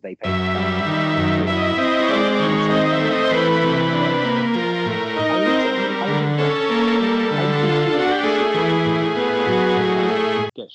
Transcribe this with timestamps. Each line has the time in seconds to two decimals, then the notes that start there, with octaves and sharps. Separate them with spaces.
0.24 F#2 E5
0.55 G3
0.85 D#3
1.16 F#2
1.47 E4 E5
1.57 D#5
1.67 E5
1.77 C4 D#5
2.02 C#5
2.09 G#3 D5
2.34 D5
2.39 D#3 C#5
2.70 C4 D#5
2.86 D#5
2.91 E5
3.00 A3
3.11 D#5
3.24 C5
3.31 E3 B4
3.63 C3
3.92 D4
4.23 A#3
4.54 F3 A#4
4.86 A2
5.16 D#4
5.46 C4
5.77 G3
6.07 D3
6.38 C#4 A4
6.69 A#3
7.00 G3
7.31 D3
7.61 F4
7.88 D4 F4
8.00 F#4
8.11 G4
8.23 A3 G#4
8.54 E3
8.85 A2
9.16 B3
9.47 F#3
9.76 A2
10.08 A3